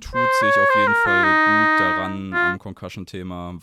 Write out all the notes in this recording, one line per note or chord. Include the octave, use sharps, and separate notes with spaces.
C5
C#5
C5
A#4
F4
D#4
F4